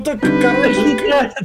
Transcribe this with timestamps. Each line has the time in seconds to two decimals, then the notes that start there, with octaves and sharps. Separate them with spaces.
0.23 D3 G3 C4 D#4 B4 G6
0.77 G4